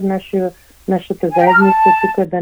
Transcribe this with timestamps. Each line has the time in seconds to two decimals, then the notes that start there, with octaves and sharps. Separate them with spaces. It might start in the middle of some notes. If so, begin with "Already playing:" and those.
1.32 G#5
1.39 G5
1.46 A#5
1.54 F6
1.61 A5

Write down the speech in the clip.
нашиот нашата заедница тука да